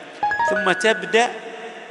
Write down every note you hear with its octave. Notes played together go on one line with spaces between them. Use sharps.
G#5
G#6
A#5
D#5
F#6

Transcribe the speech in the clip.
ثم تبدأ